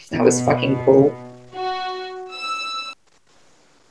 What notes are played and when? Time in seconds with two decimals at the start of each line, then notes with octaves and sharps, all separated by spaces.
0.14 B2
1.55 F#4
2.32 E6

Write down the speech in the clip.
that was fucking cool.